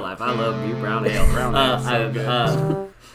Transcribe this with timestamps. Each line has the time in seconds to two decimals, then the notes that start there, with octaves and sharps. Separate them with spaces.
0.27 C3 A3
2.45 D#3 G3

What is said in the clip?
life, I love me brown ale. Brown Uh, ale, so I- good.